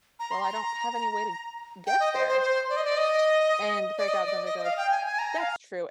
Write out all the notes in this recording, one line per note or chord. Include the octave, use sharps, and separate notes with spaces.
A#5
C6
A#5
G5
D#5
C5
C5
C5
D5
D#5
D5
D#5
D5
D#5
D5
D#5
D#5
F5
G5
G#5
G#5
A#5
F5